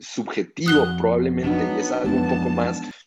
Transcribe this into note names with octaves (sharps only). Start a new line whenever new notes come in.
F2 F#4 D#6 F#6 G7
F#3 B3 D4 D#4
F2 E3 G#3 B3 D4 A5